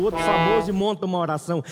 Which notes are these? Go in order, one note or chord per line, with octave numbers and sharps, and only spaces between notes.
D#2 E3